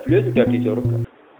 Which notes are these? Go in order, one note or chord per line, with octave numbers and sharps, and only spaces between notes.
B2
A#3
A#2 B3
A#2